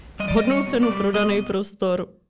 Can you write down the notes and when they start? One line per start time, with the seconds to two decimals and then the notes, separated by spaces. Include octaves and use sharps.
0.20 G3 D#5
0.28 D5
0.37 D#5
0.43 G3
0.51 C#5
0.67 B2
0.83 D5
0.91 G3
1.14 B2 D#5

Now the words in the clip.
vhodnou cenu pro daný prostor,